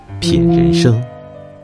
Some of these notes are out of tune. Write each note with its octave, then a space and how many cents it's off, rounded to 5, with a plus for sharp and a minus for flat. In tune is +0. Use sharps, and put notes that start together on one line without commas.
E3 +45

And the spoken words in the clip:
品人生。